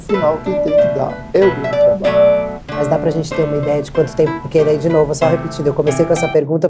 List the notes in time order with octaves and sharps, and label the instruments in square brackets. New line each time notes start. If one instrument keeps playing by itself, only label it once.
[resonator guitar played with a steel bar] A4
B2 A3 B4
D4
D5
B2 A3 C5
B4
B2 F#3 A3 B4
E5
D5
B2 F#3 A3 D5
D3 A3
D3 A3 C5
C5
B2 A3 C5
E4
B2 A3 G4
B4
C3 E3 A3 C5
C3 E3
G5